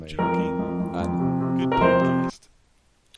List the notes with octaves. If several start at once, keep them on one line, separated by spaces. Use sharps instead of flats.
F2 A#4
F2
F2
F2
F2
C3
C3
C3
A#4
F2 C5
C3